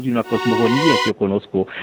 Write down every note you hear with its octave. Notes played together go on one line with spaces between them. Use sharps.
F#4 A#5
B4 B5 C6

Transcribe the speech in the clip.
de una cosmogonía que yo conozco